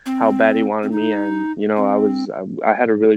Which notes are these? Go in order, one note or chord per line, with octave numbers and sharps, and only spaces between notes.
C4
C4
D#4
C4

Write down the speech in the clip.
how bad he wanted me, and you know, I was, I, I had a really